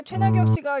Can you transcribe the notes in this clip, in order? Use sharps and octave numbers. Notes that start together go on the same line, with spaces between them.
A2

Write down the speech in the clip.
최나경 씨가